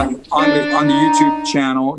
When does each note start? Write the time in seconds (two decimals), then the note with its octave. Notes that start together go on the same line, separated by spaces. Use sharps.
0.38 D4
0.86 D#4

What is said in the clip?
on, on, the on the YouTube channel.